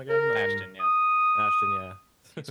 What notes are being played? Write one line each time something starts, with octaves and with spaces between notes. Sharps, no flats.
A#4
D#6